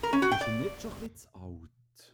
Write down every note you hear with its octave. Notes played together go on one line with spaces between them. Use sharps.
A#4
C#4
F#4
G5
D5